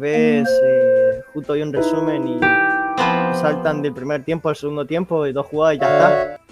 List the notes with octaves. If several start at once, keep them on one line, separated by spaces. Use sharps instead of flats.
A#3
C5
D#4 E4 B4
G4
F3 B3 C4
D3 F#4 C#5 E5 F5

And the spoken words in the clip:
ves, eh, justo vi un resumen y saltan del primer tiempo al segundo tiempo, de dos jugadas y ya está.